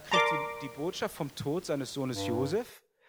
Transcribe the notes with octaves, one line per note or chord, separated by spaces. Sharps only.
A#4 D5 A5 A#5 C6 D6
G2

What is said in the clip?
kriegt die, die Botschaft vom Tod seines Sohnes Josef